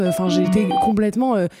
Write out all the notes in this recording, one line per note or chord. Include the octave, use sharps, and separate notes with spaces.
E5
D4
F#3
B4
G5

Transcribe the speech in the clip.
Enfin, j'étais complètement.